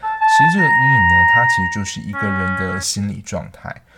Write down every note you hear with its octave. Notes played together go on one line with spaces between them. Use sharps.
A5
A5
A#5
C#4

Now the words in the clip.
其实这个阴影呢，它其实就是一个人的心理状态。